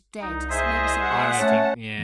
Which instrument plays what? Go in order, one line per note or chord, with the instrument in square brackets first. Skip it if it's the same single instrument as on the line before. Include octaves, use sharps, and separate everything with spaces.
[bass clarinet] C2 [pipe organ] D#4
[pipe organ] G#4 C5 E5 [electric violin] D#5
[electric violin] F#5
[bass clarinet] A3 [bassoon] C#4 [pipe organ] A5